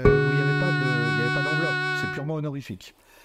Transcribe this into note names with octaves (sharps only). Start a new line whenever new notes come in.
D3 F#4 G#4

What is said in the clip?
où il n'y avait pas de, il y avait pas d'enveloppe. C'est purement honorifique.